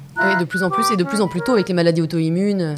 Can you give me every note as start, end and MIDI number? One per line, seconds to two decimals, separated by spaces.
0.16 0.38 64
0.16 0.38 65
0.16 0.38 82
0.16 0.38 90
0.51 0.64 90
0.69 0.91 67
0.69 0.91 71
0.69 0.91 86
1.01 1.18 61
1.22 1.36 83
1.36 1.62 70
1.36 1.62 73